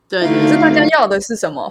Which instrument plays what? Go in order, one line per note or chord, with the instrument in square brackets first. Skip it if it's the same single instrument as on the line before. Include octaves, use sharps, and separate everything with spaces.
[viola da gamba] D3 A3 F#4 [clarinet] D#4 [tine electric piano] E4 E5 [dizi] F5